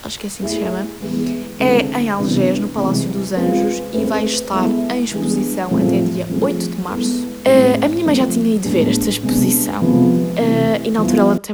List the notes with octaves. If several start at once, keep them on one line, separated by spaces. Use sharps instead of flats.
A3 E4 G#4
E3 G#3 B3 E4 G#4
D3 G#3 C4 E4 A4
C3 E3 B3 D4
C3 E3 G#3
G#3 C4 F4 G#4 B4
A3 C4 G#4 B4
G#3 B3 E4 A4
E3 G#3 B3 D4 G#4
A2 F3 A3 C4 G#4
F3 A3 C4 G#4
G#3 B3 E4 A4
A2 G#3 C4 E4 G#4
F3 A3 C4
A2 G#3 B3 D4 G#4
C3 G#3 B3 D4
C3 F3 G#3 B3
C3 E3 A3
F3 B3 E4